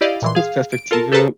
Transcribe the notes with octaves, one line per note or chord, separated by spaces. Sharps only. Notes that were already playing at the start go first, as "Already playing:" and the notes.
E4 G4 D5 D#5 F5
A#2 E3 C6
G#4 F5
D7
F4 A4 A#4 A5
G4 A4 B4 C5 A5 A#5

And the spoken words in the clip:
Zukunftsperspektive.